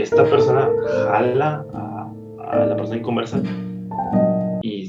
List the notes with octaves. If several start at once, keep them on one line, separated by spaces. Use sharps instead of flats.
A2 A3 D#4 A#4
A4
A#4
D5
A2 A3 D#4 C5
A2 A3 D#4
A2 A3 D#4 D5
A#2 F#3 A#3 D4
A5
G5
F#5
A#2 F#3 A#3 D4 D#5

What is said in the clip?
esta persona jala a, a la persona inconversa y